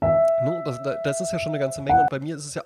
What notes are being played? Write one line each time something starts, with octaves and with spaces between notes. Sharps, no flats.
E5
F#5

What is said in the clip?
Ne, das, das ist ja schon eine ganze Menge und bei mir ist es ja